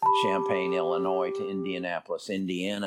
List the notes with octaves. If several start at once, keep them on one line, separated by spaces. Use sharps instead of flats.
G4 A5 B5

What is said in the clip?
Champaign, Illinois to Indianapolis, Indiana.